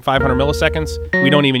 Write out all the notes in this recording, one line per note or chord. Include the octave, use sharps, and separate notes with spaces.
A#1 D#2 A#4
F#3 A#6